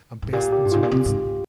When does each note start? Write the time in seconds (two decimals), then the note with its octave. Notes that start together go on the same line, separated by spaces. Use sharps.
0.22 G#2
0.33 A#2 G4
0.52 G4
0.65 G2
0.72 G#2 F4
0.83 A#2
0.91 C3
1.06 G#2